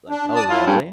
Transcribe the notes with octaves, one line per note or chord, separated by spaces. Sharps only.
D4
D5 A5 D#6
F#3 E4 F4
G2 C#4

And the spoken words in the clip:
Like Oh, so really?